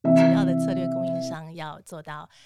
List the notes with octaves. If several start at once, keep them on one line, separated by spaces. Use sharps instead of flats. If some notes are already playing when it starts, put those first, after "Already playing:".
C3 E3 E5